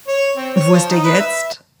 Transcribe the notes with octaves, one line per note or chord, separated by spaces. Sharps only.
C#5
C4
C#5
F3
D#4
B4
E5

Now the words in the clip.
Und wo ist er jetzt?